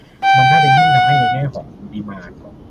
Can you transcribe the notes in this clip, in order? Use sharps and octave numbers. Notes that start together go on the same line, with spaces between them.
G5
F#5